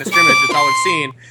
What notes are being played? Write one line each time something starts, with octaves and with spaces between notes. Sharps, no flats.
D6
C6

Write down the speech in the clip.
of scrimmage. That's all we've seen.